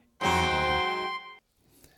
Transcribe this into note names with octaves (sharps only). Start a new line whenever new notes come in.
G#2 F#3 F#4 G5 C6